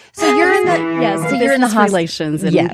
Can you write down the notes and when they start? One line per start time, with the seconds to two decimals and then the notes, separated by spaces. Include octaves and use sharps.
0.20 G#4
0.67 E3
1.25 F5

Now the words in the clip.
So you're in the Yes. So you're in the hosp- relations and Yes.